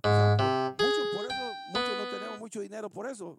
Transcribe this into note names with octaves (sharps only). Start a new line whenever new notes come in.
G#2
C3
G#4
G5
B3